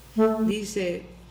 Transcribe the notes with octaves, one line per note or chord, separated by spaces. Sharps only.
A3